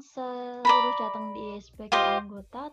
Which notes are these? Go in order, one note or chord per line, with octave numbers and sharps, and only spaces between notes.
D5 A#5 B5
F4 G4 C5 D#5